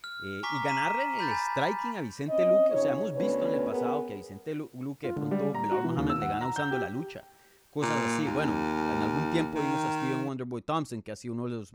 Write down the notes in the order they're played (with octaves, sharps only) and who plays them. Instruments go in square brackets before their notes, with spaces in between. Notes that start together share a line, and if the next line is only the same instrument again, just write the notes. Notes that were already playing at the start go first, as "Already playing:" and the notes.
[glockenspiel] F6
G#5 A#5 C#6 D6 B6
A#5 B6 D#7 E7
B5 G6 A6
G#5 B5
B5
[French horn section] C4 C#4 D#5
F2 C#3 D#4 C#5
D2 B3 C#4 B4 C#5
B3 G#4 A#4
[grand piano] F4
D3
G3
A#5
F#4
E3
D#2
E6
F#5
A#5
G6
G4
[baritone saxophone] A#2
D#2
D#3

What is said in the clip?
Eh, y ganarle en el striking a Vicente Luque, o sea, hemos visto en el pasado que a Vicente Luque de pronto Belal Mohamed le gana usando la lucha, cosas así. Bueno, en algún tiempo vimos a Steven Wonderboy Thompson, que ha sido uno de los